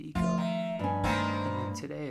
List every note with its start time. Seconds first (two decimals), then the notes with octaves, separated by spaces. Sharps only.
0.15 F3 A3 F4 E5
0.38 D#3 E5
0.79 G2 C#4 B5
1.04 D#3 A3 A#3 C4